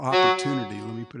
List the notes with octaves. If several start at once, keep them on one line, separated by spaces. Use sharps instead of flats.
F#3 F#4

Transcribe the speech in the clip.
opportunity, let me put